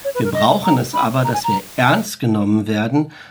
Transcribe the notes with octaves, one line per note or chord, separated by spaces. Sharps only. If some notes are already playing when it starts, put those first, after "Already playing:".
C#5
B4
A#4
D#5
A#5
B5
A#5
G#5
A#5
G#5